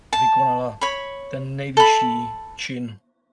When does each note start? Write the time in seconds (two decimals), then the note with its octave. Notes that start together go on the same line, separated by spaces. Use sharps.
0.13 A5
0.81 C#5 B5
1.77 A4 B5